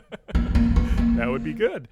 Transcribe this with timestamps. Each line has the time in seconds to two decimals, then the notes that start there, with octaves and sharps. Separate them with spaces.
0.35 B3
0.55 A#3
0.76 B3
0.97 A#3